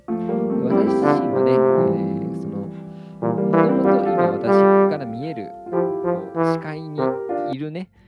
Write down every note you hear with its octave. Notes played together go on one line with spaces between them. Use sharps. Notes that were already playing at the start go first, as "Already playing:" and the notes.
F3 A3
G3 A#3
A3 C4
G3 C4 E4
E4 G4
D3 D4 F4
C4 E4
C3
A3 C4
F3
E3 G3
A#2 E3 G3
G3 A#3
E3 A#3 D4
C4 E4
G3 D4 F4
G4
F4 A4
F3
F4 A4
G3 F4 A4
F4
F3 E4 G4
F3
E3
C3 G4 A#4
D4 F4